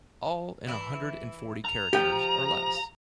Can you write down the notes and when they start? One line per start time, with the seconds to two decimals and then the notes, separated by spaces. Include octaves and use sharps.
0.67 E3 E4
1.65 A#5
1.93 F3 G4 G5